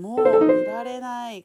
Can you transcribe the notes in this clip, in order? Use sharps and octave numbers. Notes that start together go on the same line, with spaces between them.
A4
C5
A4
D#4
C5